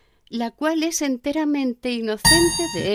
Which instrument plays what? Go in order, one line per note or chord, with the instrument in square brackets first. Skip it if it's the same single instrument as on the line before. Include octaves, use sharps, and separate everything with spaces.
[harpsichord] A#5